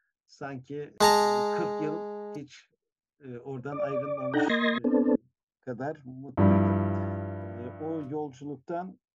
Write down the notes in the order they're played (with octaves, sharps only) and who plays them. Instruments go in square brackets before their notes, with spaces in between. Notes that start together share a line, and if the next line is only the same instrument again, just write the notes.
[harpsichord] G#3 A5 A#5
[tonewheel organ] D5
D4 D#4 A4 F#5 G5 A#5
A#3 D#5 C6 G#6 A#6
B3 C4 D4 A4
[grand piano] G2 F3 G3 E4